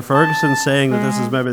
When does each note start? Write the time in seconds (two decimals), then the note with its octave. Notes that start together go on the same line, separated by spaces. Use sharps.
0.14 A5
0.90 G#3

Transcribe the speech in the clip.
Ferguson saying that this is maybe